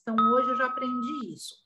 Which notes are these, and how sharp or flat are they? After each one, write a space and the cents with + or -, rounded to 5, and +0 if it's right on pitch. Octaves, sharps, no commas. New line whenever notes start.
D#6 +45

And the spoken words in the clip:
Então, hoje eu já aprendi isso.